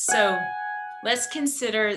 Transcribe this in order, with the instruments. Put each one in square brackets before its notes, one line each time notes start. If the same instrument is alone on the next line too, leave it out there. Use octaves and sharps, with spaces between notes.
[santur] F#5 G#5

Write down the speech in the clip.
So let's consider